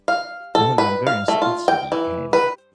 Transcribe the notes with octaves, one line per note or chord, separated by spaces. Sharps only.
F5
A4
B4
F5
A3
F4
G5
E3
B4